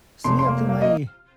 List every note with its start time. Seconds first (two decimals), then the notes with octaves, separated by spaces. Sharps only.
0.24 F1 C6
0.39 C6
0.46 A#3
0.69 A#3
0.82 D#5